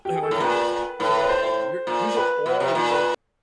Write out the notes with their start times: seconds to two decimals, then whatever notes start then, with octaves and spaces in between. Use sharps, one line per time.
0.05 G4
0.14 G#4
0.23 A4
0.31 A2 A#4
0.40 A#2 B4
0.99 A2 B4
1.17 B4
1.29 C5
1.43 C5
1.87 A#2
2.17 B4
2.46 B2
2.60 C3
2.75 A#2
2.91 B4